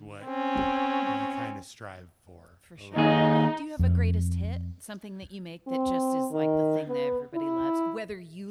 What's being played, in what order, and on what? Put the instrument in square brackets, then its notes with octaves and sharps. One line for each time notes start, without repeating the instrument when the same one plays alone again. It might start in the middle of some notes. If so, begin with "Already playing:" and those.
[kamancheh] C4 C#4
[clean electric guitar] D#2 G#4 [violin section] D#4
[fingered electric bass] F2
[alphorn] C4
D#3
B3
E4